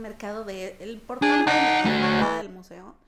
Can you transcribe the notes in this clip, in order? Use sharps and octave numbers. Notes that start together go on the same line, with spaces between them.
D4 G#4
D#4 F#5 A5
A3 F#4
F#3
E3